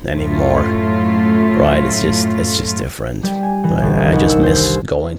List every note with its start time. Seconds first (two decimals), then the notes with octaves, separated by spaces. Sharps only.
0.14 F#2 A2 A3 F4
3.23 G3
3.43 G#5
3.64 E3
3.82 G1
3.99 D#3
4.13 C2
4.30 E6
4.43 C5
4.56 E6